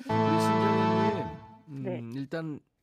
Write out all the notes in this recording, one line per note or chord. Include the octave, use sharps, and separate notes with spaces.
A2 E3 A3